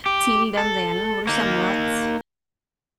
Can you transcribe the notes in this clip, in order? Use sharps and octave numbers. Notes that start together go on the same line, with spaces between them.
G4
A4
A#3 D#4